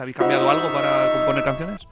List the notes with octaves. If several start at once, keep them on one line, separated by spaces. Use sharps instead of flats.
G2 D#4 F4 C5 C#5 E5 F#5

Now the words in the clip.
¿Habéis cambiado algo para componer canciones?